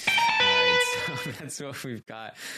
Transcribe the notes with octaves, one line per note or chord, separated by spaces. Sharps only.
G5
A#5
A5
B4